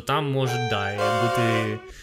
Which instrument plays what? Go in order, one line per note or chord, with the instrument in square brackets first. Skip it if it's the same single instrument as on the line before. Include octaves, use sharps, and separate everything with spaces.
[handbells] G#4
[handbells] A4 F#5 [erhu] G5
[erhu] F#4 [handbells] A#4 [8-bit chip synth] C5 D5 [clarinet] F5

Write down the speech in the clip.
там можуть да, бути.